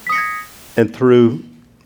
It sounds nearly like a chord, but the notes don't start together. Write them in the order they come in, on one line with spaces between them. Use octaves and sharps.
B6 D#6 C#7 A#6 G#6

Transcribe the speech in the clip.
And through